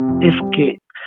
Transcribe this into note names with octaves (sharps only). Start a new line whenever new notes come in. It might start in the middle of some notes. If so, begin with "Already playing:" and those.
Already playing: C3
F2
C4
G3